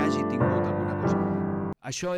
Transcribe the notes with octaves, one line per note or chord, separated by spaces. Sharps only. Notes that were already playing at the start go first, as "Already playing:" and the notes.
Already playing: G2 F3 A3 D4 G4
G1 G2 F3
G1 F2 E3 G3